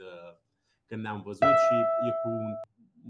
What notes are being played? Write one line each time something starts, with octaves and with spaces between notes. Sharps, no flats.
E5